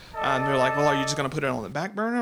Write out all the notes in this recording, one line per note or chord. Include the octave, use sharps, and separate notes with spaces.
A4 D5 D#5 A5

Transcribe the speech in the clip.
um, they're like, well, are you just going to put it on the back burner?